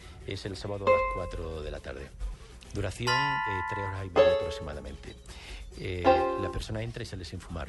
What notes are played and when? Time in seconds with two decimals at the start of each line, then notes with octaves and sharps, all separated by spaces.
0.87 C5
3.07 A5 B5 C6 F6 A6 B6
4.16 G#4 A4 C#5
6.04 C#4 F4 G4 C5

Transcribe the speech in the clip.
Es el sábado a las 4 de la tarde. Duración eh, tres horas y media aproximadamente. Eh, la persona entra y sale sin fumar.